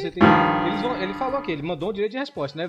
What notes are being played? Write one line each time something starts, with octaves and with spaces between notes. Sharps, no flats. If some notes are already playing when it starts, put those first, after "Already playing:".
G2 D#3 F3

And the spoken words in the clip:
você entender. Eles vão, ele falou aqui, ele mandou um direito de resposta, né?